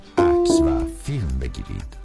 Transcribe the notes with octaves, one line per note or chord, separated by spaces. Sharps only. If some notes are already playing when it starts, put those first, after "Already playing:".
F4
E4